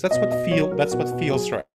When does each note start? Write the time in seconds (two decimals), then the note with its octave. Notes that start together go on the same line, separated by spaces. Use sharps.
0.11 B2 D#5
0.31 B2 D#5
0.51 F#3 C#5
0.71 F#3 A#4
0.91 B2 F#4
1.12 B2
1.31 F#3 G#4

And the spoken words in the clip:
That's what feel that's what feels right.